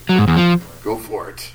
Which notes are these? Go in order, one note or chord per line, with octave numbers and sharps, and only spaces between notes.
F#3
G#2
E2
F3